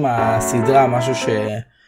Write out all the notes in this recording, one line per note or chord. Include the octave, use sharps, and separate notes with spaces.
F#2 F#3 A3 F#4
A4
G4
E4
C4